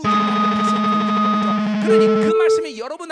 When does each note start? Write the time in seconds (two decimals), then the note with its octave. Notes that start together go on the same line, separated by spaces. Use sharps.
0.04 G#3 A3 D#6
1.87 A4